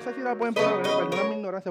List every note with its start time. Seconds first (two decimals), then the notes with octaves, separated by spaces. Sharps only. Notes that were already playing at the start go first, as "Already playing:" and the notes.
Already playing: D#3 F#3 A#3
0.56 C#3 F#3 B3 B4 D#5
0.84 B4 D#5
1.12 A#4 C#5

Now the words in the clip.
sé si la pueden poner a bebé, perdona mi ignorancia